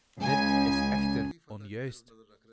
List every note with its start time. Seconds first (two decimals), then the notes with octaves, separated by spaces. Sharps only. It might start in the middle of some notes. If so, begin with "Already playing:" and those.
0.19 C#2 G#5